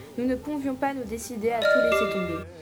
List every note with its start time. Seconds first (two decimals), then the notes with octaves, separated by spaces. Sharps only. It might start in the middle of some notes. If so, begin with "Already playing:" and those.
1.62 D5 D#5 F6
1.92 G4 D6 C7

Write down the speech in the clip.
nous ne pouvions pas nous décider à tout laisser tomber.